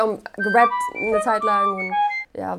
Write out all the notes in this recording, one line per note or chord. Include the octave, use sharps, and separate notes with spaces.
G6
D6
B5
D7
D#5
E6
D6
C#7
G#5
C7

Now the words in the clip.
auch gerappt eine Zeit lang und ja,